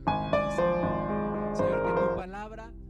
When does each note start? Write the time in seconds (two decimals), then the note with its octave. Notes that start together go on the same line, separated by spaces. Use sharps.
0.07 G#1 G#5
0.32 G#1 D5
0.58 F3 C5
0.83 G#1
1.09 G#3
1.34 G#3
1.59 G#1 C5
1.72 A#4
1.84 F3 A#4
1.97 C5